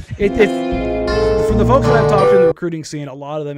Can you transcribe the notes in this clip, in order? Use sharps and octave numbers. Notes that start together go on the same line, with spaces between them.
E3 F3 C4 F4
A1 G#3
A#1 G#2 F4 A4
B1 A#2 D#3
D3 G#3 F#4
C#3 G4 B4